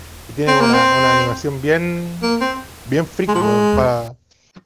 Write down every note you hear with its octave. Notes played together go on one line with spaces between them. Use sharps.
C4
A#3
C4
A#3
C4
G#3
F3
G#3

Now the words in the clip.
Y tiene una, una animación bien, bien freak, weón, para